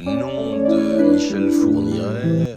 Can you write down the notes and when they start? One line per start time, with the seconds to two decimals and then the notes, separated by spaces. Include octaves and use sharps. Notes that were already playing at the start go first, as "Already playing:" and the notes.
0.06 C#4 D5
0.37 A3
0.52 C#5
0.65 E4 D5
0.78 C#5
0.99 D4 B4
1.30 G3
1.61 A2
1.92 G3
2.23 E3